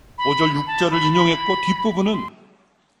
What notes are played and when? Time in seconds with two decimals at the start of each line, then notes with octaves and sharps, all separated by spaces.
0.18 B5
0.67 A5
0.91 B5
1.15 B5
2.13 C6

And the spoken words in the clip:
5절 6절을 인용했고 뒷부분은